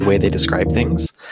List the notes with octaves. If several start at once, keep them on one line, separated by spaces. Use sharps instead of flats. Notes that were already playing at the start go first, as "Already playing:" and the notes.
Already playing: C#3
D#2
E3
D#2
E3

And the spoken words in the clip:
the way they describe things.